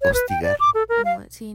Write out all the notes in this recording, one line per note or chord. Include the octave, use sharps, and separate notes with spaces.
C#5
B4
G5
D5
D6
A4
A#4
F5